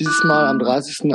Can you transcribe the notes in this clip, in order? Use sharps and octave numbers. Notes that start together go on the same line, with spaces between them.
E4 D6 F#6
A3